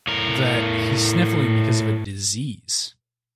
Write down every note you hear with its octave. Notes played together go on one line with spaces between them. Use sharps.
A2 A#4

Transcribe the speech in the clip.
that he's sniffling because of a disease